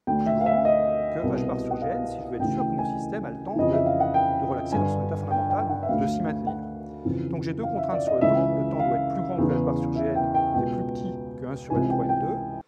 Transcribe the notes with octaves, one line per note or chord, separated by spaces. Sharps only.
D2 D3 G5
E5
F5
E5
D#5
C2 B2
F#5
F5
D2 C#3 E3 G5
G5
G#5
F2 C#3 E3 D#5
E5
F5
F#5
G5
G2 D3 G#5
G5
G5
G5
F#5
E5
D2 D3 F5
F#5
F2 C#3 E3
F5
E5
D5
D#5
C#2 C#3 E3 E5
F5
E2 C#3 E3
E5
G5
G5
C#2 B2 G5
C#2 C3 E3 G#5
G5
G5